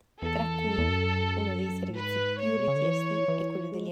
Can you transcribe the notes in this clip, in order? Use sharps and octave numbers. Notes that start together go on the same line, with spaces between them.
E2 A4
F#2
E2
F#2
A2
G#2 B4
C#5
B2
C#3
D3
E3
E3
G#3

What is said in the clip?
tra cui uno dei servizi più richiesti è quello degli